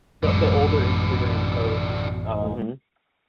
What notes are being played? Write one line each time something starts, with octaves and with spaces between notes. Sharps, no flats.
A1 F#2 B2 D3 G#3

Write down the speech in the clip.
the the older Instagram posts, um, Mhm.